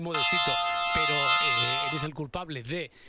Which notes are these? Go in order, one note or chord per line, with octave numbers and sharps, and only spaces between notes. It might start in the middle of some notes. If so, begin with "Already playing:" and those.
F5 A5 C6 D#6 E6